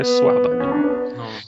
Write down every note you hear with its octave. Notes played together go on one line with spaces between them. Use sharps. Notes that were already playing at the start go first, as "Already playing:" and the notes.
Already playing: B3
B3
C#4
D4
B3